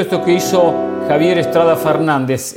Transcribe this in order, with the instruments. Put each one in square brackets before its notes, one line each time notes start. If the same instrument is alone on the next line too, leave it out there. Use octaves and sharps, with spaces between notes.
[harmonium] G2 C3 E4 F#4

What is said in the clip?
esto que hizo Javier Estrada Fernández,